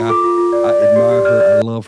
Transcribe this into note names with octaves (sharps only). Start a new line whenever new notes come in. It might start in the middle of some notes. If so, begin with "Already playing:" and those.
Already playing: F4
A4 D6
F4
F4
D5
D5
D5
G4
G4
D5 F6
D5